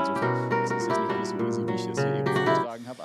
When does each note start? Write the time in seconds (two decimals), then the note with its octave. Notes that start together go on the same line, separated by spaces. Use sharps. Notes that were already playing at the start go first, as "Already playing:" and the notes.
Already playing: G3 C#4 E4
0.16 G4
0.22 B2 F#4 A#4
0.50 G3 F#4 A#4
0.70 F#4 A#4
0.80 A#2
0.90 E4 G4
1.09 G3 D4 F#4
1.39 A#2
1.68 F#3
1.97 C#3
2.26 F#3 G4
2.36 F#4
2.46 E4 G4